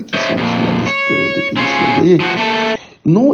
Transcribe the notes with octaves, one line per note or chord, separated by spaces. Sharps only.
C5 C#5 D#5 E5
F2 A#2
C#5
C4 C#4 F4 G#4 C#5
F3 F#4
A3 A#3 A4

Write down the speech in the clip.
qui sont sur la liste des pays surveillés. Non,